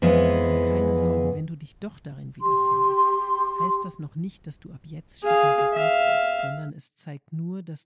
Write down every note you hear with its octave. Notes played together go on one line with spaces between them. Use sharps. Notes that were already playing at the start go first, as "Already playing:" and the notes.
F2 E3 G#3 B3
G4 C6
G#4 F5
E5 F5